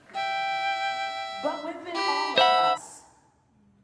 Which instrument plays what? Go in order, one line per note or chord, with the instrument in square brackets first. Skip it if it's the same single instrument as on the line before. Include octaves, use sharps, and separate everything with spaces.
[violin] E5 [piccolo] G5
[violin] G4 [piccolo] B5
[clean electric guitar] C5 E5 F#5 [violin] B5 [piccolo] E6